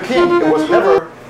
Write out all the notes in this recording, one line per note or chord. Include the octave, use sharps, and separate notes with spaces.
F4
F4
D#4
D#4
F4
G4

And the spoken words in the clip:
king. It was never